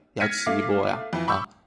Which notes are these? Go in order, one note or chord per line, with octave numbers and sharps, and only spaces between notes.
F6 G#6 A#6 B6 C#7 D#7
A3 F5 D6
F2 E3
B5 C#6 D6 E6 G6